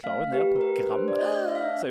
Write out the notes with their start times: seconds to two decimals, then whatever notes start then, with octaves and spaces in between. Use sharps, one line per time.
0.03 A3 F5
0.32 G4 B4
0.56 A#4
0.61 G4 B4
0.90 D4 C5
1.08 D5
1.19 A3 D#5
1.47 D4 E5
1.55 F5
1.63 E5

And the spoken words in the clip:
klarer hun ned på grammet. Sier